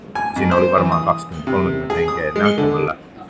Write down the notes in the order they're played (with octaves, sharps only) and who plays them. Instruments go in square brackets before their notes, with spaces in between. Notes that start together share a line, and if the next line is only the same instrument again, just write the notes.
[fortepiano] G#5
F2
C5
E3
D#6
C3
G#4
D#6
G#3
D3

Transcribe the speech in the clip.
Siinä oli varmaan 20-30 henkeä näyttämöllä